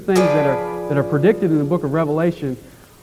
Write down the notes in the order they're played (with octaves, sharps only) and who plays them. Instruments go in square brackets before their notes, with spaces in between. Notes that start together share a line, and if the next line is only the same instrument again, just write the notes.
[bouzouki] F3 G#4 B4 D5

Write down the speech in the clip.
things that are, that are predicted in the book of Revelation